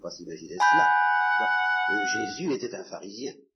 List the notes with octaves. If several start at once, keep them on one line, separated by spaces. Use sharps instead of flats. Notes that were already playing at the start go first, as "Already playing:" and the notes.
F#5 G#5 B5 G6